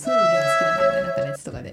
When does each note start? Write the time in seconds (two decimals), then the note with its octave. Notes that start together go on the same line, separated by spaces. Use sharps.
0.05 E5
0.32 C#5